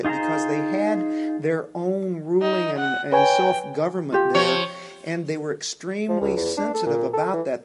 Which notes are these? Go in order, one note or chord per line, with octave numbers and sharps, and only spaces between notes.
D#4 F4 G#4 C5 A#5
D#4
F#5
B4 C#5 G5 G#5
F4 G4
F3 C#5
F3
C#2
E2
D4
A4
A#2
A4
E3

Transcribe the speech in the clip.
it because they had their own ruling and, and self government there, and they were extremely sensitive about that.